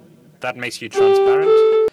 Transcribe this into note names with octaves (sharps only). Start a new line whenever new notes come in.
G4
A4